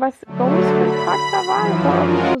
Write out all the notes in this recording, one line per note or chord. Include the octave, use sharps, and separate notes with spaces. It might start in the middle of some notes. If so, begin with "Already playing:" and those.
D3 F#3 A3
B5
F#2 E3 F3
G#3 F4 F#4 A#4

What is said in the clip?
was Rose für ein Charakter war. Das war irgendeine